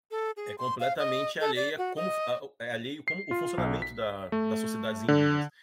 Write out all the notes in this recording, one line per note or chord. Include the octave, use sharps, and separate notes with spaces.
A4
G#4
C6
F5
D#5
A4
D5
F#4
D#5
C7
F4
B1
B6
A3
D3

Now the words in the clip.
é completamente alheia como é alheio como o funcionamento da, das sociedades indígenas.